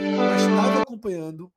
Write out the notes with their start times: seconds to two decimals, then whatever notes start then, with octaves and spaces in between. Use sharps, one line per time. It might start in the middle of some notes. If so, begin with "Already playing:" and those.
Already playing: G3 D4 A4 D5
0.18 B3
0.50 A3